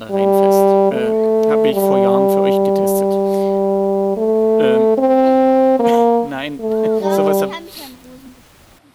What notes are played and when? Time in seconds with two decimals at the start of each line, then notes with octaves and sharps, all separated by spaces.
0.11 G3
0.91 A3
1.73 G3
4.17 A3
4.98 C4
5.79 A#3
6.60 A3
7.01 G3